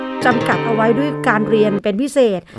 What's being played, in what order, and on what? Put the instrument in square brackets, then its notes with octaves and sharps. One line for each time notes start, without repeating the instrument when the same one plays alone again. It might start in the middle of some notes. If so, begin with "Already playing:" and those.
Already playing: [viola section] C4 D#4 G4
[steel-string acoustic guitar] D#3
D3
D#3
D3
[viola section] F#3 B3 D#4 G#4 C5